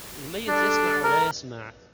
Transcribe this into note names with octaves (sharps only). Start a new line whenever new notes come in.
G3 D4 A4 D5
A#4